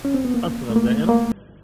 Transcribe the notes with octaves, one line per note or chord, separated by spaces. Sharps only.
C#4
C4
B3
A#3
A3
A#3
A#3